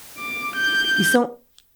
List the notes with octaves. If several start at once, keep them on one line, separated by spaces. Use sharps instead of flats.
D6
G6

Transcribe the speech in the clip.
E, são,